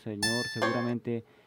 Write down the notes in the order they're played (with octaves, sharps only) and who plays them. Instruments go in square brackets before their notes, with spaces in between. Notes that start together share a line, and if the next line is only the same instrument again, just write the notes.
[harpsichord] A5
[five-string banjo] C4 C5 C#5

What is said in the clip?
Señor, seguramente